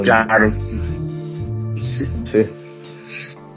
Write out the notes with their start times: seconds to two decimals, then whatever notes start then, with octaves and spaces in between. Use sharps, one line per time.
0.13 A3
0.41 G1
0.70 E1
0.89 D#3
1.40 A2
1.82 B2
2.02 E1
2.15 A#3